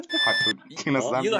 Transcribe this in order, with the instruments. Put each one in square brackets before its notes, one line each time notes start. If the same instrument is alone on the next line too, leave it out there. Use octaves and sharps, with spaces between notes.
[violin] A6